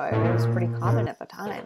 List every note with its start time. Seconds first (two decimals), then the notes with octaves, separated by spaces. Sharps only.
0.12 A2
0.22 A#2
0.85 A#2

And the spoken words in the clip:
It was pretty common at the time.